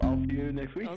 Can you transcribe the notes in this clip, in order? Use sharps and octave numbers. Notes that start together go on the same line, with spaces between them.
F1 C4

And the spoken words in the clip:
I'll see you next week. I'll